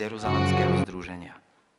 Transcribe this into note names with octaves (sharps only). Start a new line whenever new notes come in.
F#2 C#3 F3 F#4